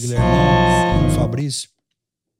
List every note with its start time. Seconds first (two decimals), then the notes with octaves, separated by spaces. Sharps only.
0.18 B1 F3 C#5 D#5 A5
0.92 G1 D#3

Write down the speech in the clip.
Guilhermão sim. e com o Fabrício.